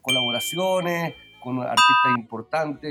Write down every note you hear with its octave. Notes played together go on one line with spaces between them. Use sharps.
D7 G7
B5 D#6 G6 E7